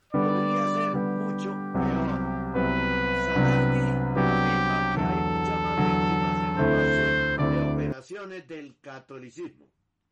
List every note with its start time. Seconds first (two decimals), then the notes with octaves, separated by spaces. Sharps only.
0.13 D3 G3 B3 D5
0.93 D3 G3 B3 G4
1.74 C2 C3 F#3 B3
2.55 C2 C3 F#3 B3 B4
3.35 C2 C3 F#3 B3 D4
4.16 C2 C3 F#3 B3 D4 G4
4.96 E2 D3 F#3 A4
5.77 E2 D3 F#3
6.58 D2 D3 A3 C4 E4 C5
7.38 D2 D3 A3 C4 E4 D5